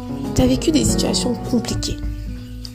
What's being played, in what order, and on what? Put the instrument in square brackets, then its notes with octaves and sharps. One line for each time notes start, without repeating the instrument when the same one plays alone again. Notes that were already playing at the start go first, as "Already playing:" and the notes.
Already playing: [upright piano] B3
C#3
G#3
C3
A#3
E3
F#3
F2
A#3
B2
A#3